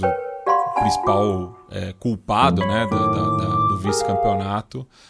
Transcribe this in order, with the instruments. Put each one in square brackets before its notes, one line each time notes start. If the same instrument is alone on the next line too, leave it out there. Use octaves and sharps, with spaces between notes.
[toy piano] A#4 B4 C#5 G5
G4 D5 F5 F#5 B5 C6
D4 D5 F#5 G#5 A5 B5
F4 F#4 D6
[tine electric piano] F2
C#5 B5
[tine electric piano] A2 D#3 [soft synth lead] D6
[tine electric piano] G4 G#4 A#4
[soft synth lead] F5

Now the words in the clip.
o principal é, culpado né, da, da, da do vice-campeonato